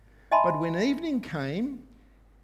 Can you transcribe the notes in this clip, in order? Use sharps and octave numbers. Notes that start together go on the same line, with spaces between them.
D#5 E5 G#5 A5 B5 C6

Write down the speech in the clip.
But when evening came,